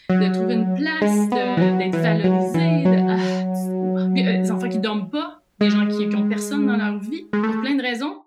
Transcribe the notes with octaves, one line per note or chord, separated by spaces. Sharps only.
F#3
G#3
B3
E3
F#3
E3
F#3
E3
F#3
G#3
G#3
A3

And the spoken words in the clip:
de trouver une place, d'être valorisé. De... Ah, euh, les enfants qui dorment pas, des gens qui, qui ont personne dans leur vie pour plein de raisons.